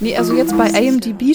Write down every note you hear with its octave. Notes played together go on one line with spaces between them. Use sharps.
F3 F4
E4
G#3 E4
C4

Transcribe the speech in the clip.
Nee, also jetzt bei IMDb sicher.